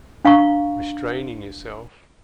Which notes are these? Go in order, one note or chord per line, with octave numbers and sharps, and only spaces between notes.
D4 F5 A#5 C#6